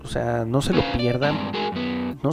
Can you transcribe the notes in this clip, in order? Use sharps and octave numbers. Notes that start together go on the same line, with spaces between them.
C#4 B4 C5 F5
D5
G2 G#3 C4 D5
G#3 F#4 G#4 A#4
F#2 B3